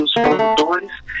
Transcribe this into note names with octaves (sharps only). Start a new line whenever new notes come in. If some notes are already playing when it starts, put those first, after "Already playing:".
A#3
B3
F#3
A3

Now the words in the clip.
os produtores